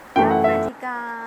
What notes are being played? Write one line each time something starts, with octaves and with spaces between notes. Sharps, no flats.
F#2 E3 A3 G5
F#5
E5